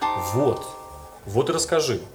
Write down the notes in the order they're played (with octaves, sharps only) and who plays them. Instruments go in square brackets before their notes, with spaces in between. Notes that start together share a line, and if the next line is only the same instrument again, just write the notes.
[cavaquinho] D#4 G4 C5 A5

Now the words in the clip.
Вот. Вот и расскажи.